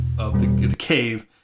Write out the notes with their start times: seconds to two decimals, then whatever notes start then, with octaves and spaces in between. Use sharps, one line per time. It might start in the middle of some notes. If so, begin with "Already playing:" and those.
Already playing: E2 B2
0.32 E2 B2 G3